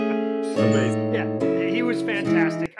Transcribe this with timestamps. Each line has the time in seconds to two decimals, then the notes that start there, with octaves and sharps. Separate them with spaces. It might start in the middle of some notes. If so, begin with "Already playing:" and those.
Already playing: A3 C#4 G#4
0.56 A2 G#3 D#4 A4 C#5
1.40 C#3 F#3 C#4 E4 A4
2.25 E3 G#3 D#4